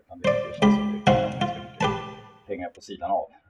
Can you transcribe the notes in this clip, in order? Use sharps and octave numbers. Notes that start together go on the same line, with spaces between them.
C5 D5
C#2 G4 B5
C4 D#4 F#4 F5 F#5
F4
G4 B4 A5